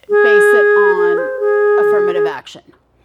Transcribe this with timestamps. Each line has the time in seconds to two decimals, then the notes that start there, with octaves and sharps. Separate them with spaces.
0.10 G#4
0.96 G#4
1.18 C5
1.40 G#4
2.14 G#4